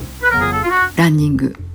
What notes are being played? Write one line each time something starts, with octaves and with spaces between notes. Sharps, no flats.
B4
C#3 F#3 B3 A#4
G#4
A4
F4
F#4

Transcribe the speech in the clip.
ランニング。